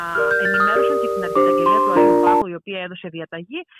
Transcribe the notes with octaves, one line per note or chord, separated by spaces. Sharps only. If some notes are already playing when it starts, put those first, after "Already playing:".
G4 A#4 D5 F6
G6
A6
F6
D#6
G4 A#4 D5
D4 G4 C5 D6
C6
D4 F4 A#4 D5 A#5
A5